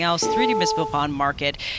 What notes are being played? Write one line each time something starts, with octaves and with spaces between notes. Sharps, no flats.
A4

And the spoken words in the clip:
else through the municipal bond market?